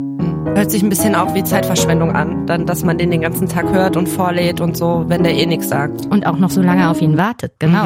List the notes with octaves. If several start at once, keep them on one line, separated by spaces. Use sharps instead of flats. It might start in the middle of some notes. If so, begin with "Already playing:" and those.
Already playing: C#3
D#2
G#2 B4 D#5
E3
G#2 E5 G#5
E2 D#5 G5
B2 C#5 E5
E2 A#4 C#5
G3
C#3
D#2
E2
B2
E2
G#2 E4 G#4
D#3
G#2
E2
B2
E2
G4
G3 C#4 E4
G3
A#2
C#2
C#3
C#2
C#4
G2 D#4
D#3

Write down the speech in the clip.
Hm. Hört sich ein bisschen auch wie Zeitverschwendung an, dann, dass man den den ganzen Tag hört und vorlädt und so, wenn der eh nichts sagt. Und auch noch so lange auf ihn wartet, genau.